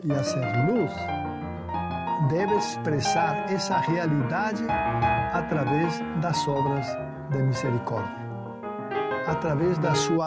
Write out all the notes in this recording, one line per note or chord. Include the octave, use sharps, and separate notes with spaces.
G2 D5
F3 D#5
G2 F5
F5
A#3
G3 F5
F5
F2
F5
D3 G5
A#3
F2
F2
A#5
F3 G#5
C3 G#5
A#3 A#5
D#3
D#3 G#5
A#5
A#3 G#5
A#2
G#3
G#3 G5
G#5
G#3
G#5
G3
G3
C3 A#5
A#3
G#2
A#3
A#3
G#2
C2 G#5
A#2
C2 G#5
C2
A#3
G2
A#3 G#5
A#3
D#2
D#2
D3 A#5
D#2
A#5
C3 G#5
F5
C3
D#5
D2
D2
G3 C5
C3
C5
G3 A#4
C3
A#3 A#4
A#2
G3
A#3
G#3 G#4
C3
G4
D#3 G#4
C3 C5
D2 A#4
D2
D2
D3
A#4
G#4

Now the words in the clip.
e a ser luz deve expressar essa realidade através das obras de misericórdia, através da sua